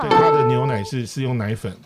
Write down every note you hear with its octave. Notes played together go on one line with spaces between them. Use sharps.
A4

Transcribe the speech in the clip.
对，它的牛奶是是用奶粉。